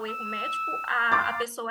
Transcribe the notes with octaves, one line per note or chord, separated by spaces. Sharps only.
E6
F5 C6 D6 A6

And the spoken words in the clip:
o erro médico, a, a pessoa